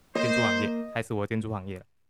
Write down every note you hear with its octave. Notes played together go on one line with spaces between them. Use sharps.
A#3 C5 D#5